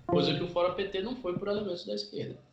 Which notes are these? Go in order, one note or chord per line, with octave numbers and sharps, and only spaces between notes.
F3 F4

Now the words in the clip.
Coisa que o Fora PT não foi por elementos da esquerda.